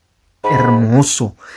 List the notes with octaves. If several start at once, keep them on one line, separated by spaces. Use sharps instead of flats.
G#2 B5